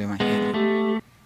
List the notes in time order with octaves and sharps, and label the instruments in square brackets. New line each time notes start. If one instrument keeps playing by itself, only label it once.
[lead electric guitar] G#3 B3
[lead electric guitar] A3 [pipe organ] G4